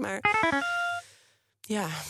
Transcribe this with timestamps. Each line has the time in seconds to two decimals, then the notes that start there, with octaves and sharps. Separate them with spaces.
0.25 G#4
0.34 A4
0.43 E4
0.52 C#4
0.61 F5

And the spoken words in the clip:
Maar ja,